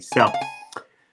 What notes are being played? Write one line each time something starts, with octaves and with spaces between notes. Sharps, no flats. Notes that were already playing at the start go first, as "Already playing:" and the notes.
G#5
A#5
G#5
F5
G#5